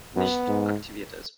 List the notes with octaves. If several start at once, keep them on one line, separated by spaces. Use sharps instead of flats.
F#2 B3
G#2